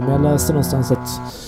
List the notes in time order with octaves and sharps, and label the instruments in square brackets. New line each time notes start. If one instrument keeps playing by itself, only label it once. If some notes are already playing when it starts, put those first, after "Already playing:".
Already playing: [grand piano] B1 B2
[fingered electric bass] F2
F2